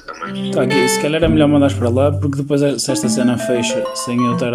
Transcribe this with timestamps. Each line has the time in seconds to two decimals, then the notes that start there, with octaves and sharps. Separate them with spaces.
0.24 C3 G3
0.70 A4
1.23 G2 A#3
2.89 D#4
3.03 A3
3.21 G6
3.40 E5
3.55 A#3
3.70 C5
3.85 C6
3.99 C6
4.18 C#6
4.32 F3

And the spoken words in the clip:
também. Tá aqui. Se calhar é melhor mandares para lá, porque depois se esta cena fecha sem eu estar